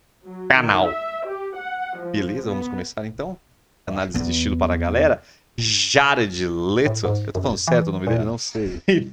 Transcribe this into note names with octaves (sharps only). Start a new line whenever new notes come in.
F#3
D#3
E5
G4
F#5
F3
B3
E2 B3
A2
G#2
F#2
E3
A#2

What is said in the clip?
canal. Beleza? Vamos começar então? Análise de estilo para a galera. Jared Leto. Eu tô falando certo o nome dele? É. Não sei.